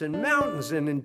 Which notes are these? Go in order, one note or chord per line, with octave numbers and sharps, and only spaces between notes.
D4
D5